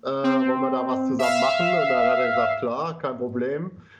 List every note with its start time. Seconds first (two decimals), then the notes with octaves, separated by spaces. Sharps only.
0.24 C4
1.19 E5 F5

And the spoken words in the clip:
Äh, wollen wir da was zusammen machen? Und dann hat er gesagt, klar, kein Problem,